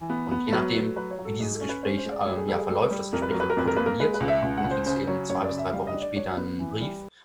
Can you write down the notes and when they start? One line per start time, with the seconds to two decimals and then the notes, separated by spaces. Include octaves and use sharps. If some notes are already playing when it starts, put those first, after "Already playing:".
Already playing: E3
0.10 B3
0.31 B3
0.53 F#3 B4
0.75 A3 B4
0.96 F#3 B4
1.11 C#5
1.19 F#3
1.25 A4
1.39 G#2 G#4
1.55 A4
1.61 C#4
1.69 B4
1.83 C#4 C5
1.97 C5
2.05 G#3
2.11 D5
2.26 G3 C#5
2.37 G#4
2.48 G3 A4
2.58 G#4
2.70 G3 A4
2.91 G3
3.12 F2 A#4
3.22 B4
3.31 F#3 A#4
3.40 B4
3.50 A#4
3.57 F2 B4
3.68 A#4
3.76 A#3 B4
3.86 A#4
4.00 G#3 B4
4.14 B4
4.20 C#2
4.28 E5
4.42 C#2
4.58 F#5
4.64 C#2
4.71 C5
4.86 C#3 C5
5.07 F#3 C#5
5.29 F#2 C#5
5.44 D5
5.51 C#3
5.58 E5
5.73 G3 F5
5.87 D#5
5.94 D4
6.01 D5
6.16 D4 C#5
6.37 B3 B4
6.59 E3
6.81 G3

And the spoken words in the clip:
Und je ja. nachdem, wie dieses Gespräch ähm, ja, verläuft. Das Gespräch wird protokolliert und dann kriegst du eben zwei bis drei Wochen später einen Brief.